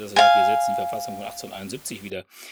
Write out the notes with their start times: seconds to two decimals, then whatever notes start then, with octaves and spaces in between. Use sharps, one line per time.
0.16 F5 G#5